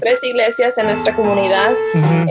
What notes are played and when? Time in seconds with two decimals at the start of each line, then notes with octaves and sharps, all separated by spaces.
0.12 F6
0.80 E2 A4 A5
1.24 A#2
1.56 A4
2.02 E3 F#3 F4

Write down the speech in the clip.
tres iglesias en nuestra comunidad, uh -huh.